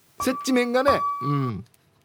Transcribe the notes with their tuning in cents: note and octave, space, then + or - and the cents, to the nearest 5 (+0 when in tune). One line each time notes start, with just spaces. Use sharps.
D6 -30
D6 -45